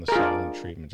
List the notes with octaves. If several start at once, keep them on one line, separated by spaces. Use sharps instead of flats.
D4 F4 G#4 A#4 D5